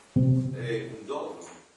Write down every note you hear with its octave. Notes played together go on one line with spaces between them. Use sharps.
C3